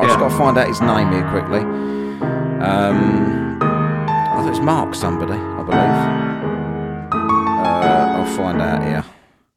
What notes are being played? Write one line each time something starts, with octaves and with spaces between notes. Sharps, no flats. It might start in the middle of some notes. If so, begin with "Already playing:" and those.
C#6
F#1 E2 D#3 G#3 C6
C6
G#1 F#2 D#3 F#3
C#2 C#3 G#3
C#2 C3 D#3
E2 C3 E3 A3
D#2 D#3 G#3 D#6
A5
G#1 F#2 C#3 E3
F#2 C#3 E3
C2 C3 D#3 A3 F#5
E2 D#3 G#3
F#2 E3 A3 D#6
C#6
A5
G#5
C#2 C#3 F#3 A3 F#5
E2 D#3 A3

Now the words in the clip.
I've just got to find out his name here quickly. Um, I thought it's Mark somebody. I believe. Uh, I'll find out here.